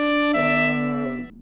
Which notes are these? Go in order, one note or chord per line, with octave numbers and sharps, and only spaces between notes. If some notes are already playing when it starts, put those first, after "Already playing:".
Already playing: D4 D5
B3 E5